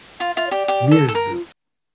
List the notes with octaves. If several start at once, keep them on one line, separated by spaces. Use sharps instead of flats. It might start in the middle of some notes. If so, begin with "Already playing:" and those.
F4 F5
F4 E5
C#5
G4 D5
G4
A4
A4
A#4
F4